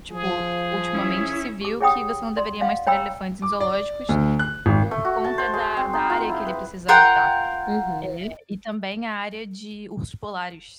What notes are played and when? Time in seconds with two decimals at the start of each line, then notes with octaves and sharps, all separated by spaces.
0.11 F3 G#4
0.94 C#4 E4
1.61 G4 D6
1.81 G#4 C#5 F#5 G5 B5 D#6
2.36 D5 C6
2.61 D#5 F5 F#5 D6
2.87 C#5 G5 A#5 B5 E6
3.42 D6
3.60 D5
4.09 D2
4.39 F#6
4.66 G#1
4.91 A3
5.05 F#4
5.24 A5
5.38 C5
5.54 G#3
5.77 C4
5.93 D#4
6.10 F4
6.29 E4
6.47 B4
6.89 F4 A#4 F#5 G5